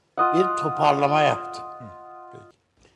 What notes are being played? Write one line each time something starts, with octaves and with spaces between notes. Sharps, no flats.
F4 D#5 F#5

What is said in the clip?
bir toparlama yaptı. Peki.